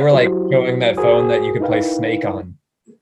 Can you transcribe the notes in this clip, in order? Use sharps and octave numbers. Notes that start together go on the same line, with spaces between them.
F#3 E4 F#4 G4 C5
F#4 G#4 A#4 C5 G#5 D#6
D#4 E4 A#4 B4 F5 G5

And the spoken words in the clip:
were like showing that phone that you could play snake on